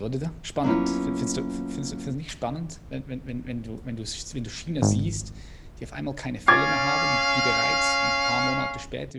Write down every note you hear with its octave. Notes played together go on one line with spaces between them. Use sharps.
F#3 A#3 B3 C#4 E4 F4
G#1
C#4 F5 D6 G#6 A6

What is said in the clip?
oder? Spannend. Findest du, findest, findest du nicht spannend, wenn, wenn, wenn, wenn, du, wenn, du, wenn du China siehst, die auf einmal keine Fälle mehr haben, die bereits ein paar Monate später